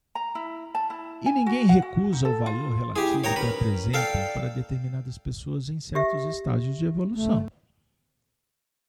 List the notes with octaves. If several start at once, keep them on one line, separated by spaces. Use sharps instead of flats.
A#5
E4
A5
E4
G#5
F#4
F#5
F#4
D#4
A4
F4
D2 E4 G4 G#4
D#3 B3 D#4 C#5 G5 A#5
C#4 A#4 B4
A4 D5 F5 G5
G4 E5
A3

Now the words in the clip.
E ninguém recusa o valor relativo que apresentem para determinadas pessoas em certos estágios de evolução.